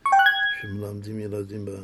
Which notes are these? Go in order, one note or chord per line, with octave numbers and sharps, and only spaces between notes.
C#6
G5
F#6
G#6